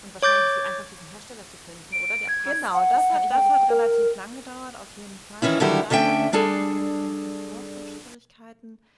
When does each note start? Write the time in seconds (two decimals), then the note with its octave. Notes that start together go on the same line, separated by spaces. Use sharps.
0.22 C#5 D6 G6 A6
1.92 D7
2.29 G#6
2.74 F#5
3.32 G5
3.70 A#4
5.42 D#3 E3 C#4 E4
5.60 D3 D#3 F#3 G3 E4 G4
5.90 D2 D3 C#4 E5 G5
6.33 G3 D4 G#4 A4